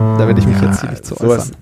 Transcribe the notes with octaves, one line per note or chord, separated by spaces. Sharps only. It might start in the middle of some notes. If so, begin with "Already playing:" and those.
Already playing: A2
G2